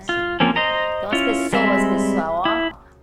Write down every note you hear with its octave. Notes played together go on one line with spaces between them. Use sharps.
F4
F3 A#3 C4 C#4
C5 D#5 A#5
C#4 E4 F4
G3 G#3 C4 E5
E4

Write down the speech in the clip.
Sim. Então as pessoas, pessoal, ó,